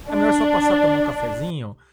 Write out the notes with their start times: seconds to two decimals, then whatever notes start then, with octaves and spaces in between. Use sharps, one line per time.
0.11 D4